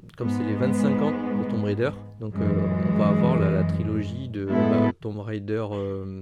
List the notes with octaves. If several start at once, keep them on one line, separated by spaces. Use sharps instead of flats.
G#2 G#3 B3
F#2 E3 G#3
A2 G#3 B3 E4 A4